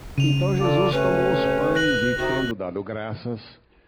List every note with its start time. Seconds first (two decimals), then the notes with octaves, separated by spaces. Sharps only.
0.18 C#3 D#7 F7
0.60 F4 A4 D5
0.92 C3 A3 C#4 B4
1.75 F#6 A#6 F#7
2.18 C3 D#3 F#4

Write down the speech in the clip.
Então Jesus tomou os pães e, tendo dado graças,